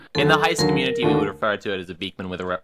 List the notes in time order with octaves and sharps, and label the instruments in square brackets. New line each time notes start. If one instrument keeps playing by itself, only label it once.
[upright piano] D#2 D3 F#3 [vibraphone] A4
[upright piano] D#2 D3 F#3 [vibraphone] A#4
[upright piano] D#2 D3 A3 D4 F#4